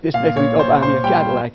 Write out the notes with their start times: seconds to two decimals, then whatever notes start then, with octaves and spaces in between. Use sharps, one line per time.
0.14 A#2 F5
0.36 A#2 C#5
0.59 A#2 C5
0.82 A#2 C5
1.04 G3 G5